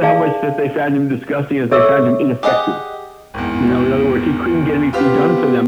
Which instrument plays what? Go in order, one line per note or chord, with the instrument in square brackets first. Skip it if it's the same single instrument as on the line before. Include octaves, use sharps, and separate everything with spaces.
[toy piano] G#4 D5 F5 A5
A4 C#5 E5 C#6 D6 E6
[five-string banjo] G4 G#4 D#5 F#5
[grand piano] G#1 E2
B3 C4 F4 G4